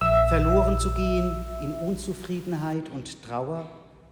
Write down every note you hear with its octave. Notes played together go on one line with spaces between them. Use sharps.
A#1 E5 E6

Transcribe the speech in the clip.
verloren zu gehen in Unzufriedenheit und Trauer,